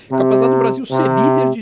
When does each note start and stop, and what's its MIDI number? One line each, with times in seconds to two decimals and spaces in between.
0.11 0.70 48
0.91 1.51 48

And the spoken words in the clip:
capacidade do Brasil ser líder de